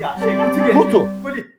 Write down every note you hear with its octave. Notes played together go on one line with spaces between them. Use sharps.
G3 C4 D5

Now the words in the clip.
Ya şey kutu gelecek. Kutu. Koli.